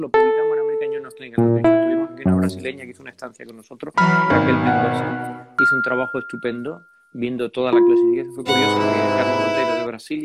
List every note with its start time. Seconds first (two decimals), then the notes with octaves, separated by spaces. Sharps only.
0.14 A4
1.38 A#2
1.64 E4
2.26 F#2
3.98 E3 F#3 B5 F6
4.30 G#1 B2
4.67 F#5
5.59 F6
7.73 F4
8.46 G#2 C3 B4 F#5
8.79 E4